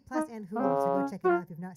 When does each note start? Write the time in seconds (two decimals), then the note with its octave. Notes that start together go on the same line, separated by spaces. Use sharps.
0.15 D#4
0.56 A#3
0.60 C#3 C4
0.95 C#4
1.25 F#4
1.29 F4